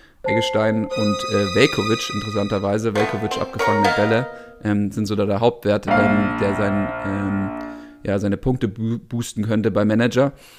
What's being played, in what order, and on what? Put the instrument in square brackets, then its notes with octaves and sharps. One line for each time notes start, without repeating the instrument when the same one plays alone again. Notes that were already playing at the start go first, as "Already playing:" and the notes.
[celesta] C5 A5 C7
[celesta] C5 [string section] D#6 B6
[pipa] F3 A3 B3
C4
A#4 C#5 A#5
A#3 B3 D#5 F5
[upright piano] A#1 F5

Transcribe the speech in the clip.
Eggestein und äh, Velkovic, interessanterweise, Velkovic abgefangene Bälle, sind so da der Hauptwert, der sein, ja, seine Punkte boosten könnte bei Manager.